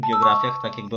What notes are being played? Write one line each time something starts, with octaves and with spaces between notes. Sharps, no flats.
A5
E6
C#6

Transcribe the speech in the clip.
biografiach, tak jakby